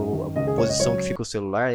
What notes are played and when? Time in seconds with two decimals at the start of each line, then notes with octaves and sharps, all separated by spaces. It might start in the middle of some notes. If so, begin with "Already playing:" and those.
Already playing: F#2
0.13 D#3
0.36 C#2 D#5
0.47 G#4
0.58 C#2 C#5
0.69 D#5
0.80 F#3 C#5